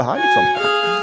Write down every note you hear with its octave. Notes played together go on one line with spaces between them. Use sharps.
F#4 G#5
G#4 F5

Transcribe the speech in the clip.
her?' liksom.